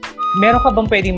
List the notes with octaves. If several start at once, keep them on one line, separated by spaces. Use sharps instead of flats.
D#6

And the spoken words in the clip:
Meron ka bang pwedeng